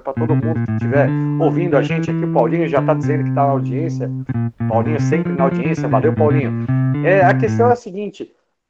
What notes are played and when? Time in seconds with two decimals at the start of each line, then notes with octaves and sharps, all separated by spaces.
0.17 A#2
0.29 C3
0.43 A#2
0.55 A#2
0.68 A2
0.81 A#2
0.95 C3
1.08 D3
1.73 D3
1.90 E3
2.08 E3
2.77 D3
3.03 C3
4.29 C3
4.34 A#2
4.60 A#2
4.73 A2
4.85 A#2
4.99 C3
5.12 F3
5.25 F3
5.39 F3
5.51 F3
5.65 E3
5.77 D3
5.91 C3
6.03 A#2
6.17 A2
6.30 C3
6.43 A#2
6.69 C3
6.94 D3
7.22 C3
7.47 A2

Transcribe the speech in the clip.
para todo mundo que estiver ouvindo a gente aqui, o Paulinho já está dizendo que está na audiência. Paulinho sempre na audiência, valeu, Paulinho. É, a questão é a seguinte: